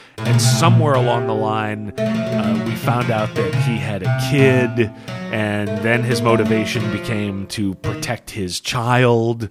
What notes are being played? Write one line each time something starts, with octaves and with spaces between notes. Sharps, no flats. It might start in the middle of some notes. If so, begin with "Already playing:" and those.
A2
A#2
C#3
C3
A2
A#2
C3
A3
F#3
F3
F#3
A3
F#3
F#3
F3
C#3
F3
F3
D#3
C#3
C3
A2
F#3
A3
A#3
A3
A#3
A3
F#3
F#3
F3
D#3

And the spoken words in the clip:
It's somewhere along the line. Uh, we found out that he had a kid, and then his motivation became to protect his child.